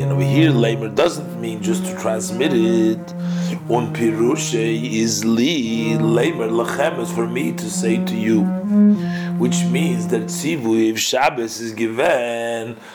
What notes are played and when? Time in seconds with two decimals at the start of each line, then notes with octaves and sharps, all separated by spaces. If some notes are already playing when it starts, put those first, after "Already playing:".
Already playing: C#3
0.96 F3
1.63 F#3
2.29 F#3
2.97 F3
3.63 D#3
5.64 D#3
6.32 F3
7.65 F#3
8.33 F#3
8.66 G#3
8.99 F3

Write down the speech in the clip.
And over here, lamer doesn't mean just to transmit it. On pirushe is li lamer lachem is for me to say to you, which means that tzivu if Shabbos is given